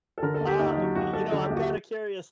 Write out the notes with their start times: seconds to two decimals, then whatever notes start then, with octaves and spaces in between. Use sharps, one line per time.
0.18 A4
0.22 D3 A#4
0.34 A4
0.41 D#2
0.47 G4
0.59 D#2 D#4
0.71 D#4
0.77 F#3
0.83 F#4
0.95 D#2 F#4
1.13 D#2 A4
1.32 D3 A4
1.44 G4
1.50 D#2
1.56 F#4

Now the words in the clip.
Uh, you know, I'm kind of curious.